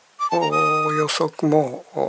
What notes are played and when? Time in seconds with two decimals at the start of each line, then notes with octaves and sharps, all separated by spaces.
0.20 D6
0.30 A5
0.41 A#5
0.51 D#6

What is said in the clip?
予測も